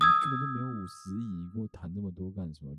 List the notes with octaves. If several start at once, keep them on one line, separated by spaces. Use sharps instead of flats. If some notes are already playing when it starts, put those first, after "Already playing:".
D#6 E6 G#6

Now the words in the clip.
你根本就没有五十亿，你跟我谈这么多干什么？